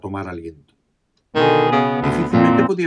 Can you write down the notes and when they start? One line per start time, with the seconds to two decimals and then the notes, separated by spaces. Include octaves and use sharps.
1.35 B2 D3 D#3 G#4
1.72 C#3 B3
2.02 D2
2.33 F2 A#2 C4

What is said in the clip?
tomar aliento. Difícilmente podía